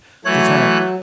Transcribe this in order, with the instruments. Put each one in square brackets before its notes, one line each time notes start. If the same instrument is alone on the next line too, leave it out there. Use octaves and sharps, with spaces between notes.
[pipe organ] E3 A3 F#6 [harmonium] F#3 [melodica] C#5